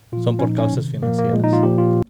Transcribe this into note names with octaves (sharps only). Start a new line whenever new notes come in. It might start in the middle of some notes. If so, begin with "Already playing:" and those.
A#2 F3 F4
C#4
A#2 F3 D#4
C#4
C3 D#3
A#2 F3 A#3
A#3
A#2 F3 G#3
D#4
F4
A#2 F3 G4
F4